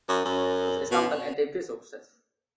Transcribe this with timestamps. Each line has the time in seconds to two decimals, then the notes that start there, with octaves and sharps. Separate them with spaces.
0.09 F#2
0.25 F#2
0.91 B2